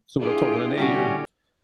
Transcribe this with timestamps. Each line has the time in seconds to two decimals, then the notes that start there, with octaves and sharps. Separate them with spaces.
0.20 D4 E4 F4 G4 G#4
0.77 A#2 D3 G3 C#4 F#4 G#5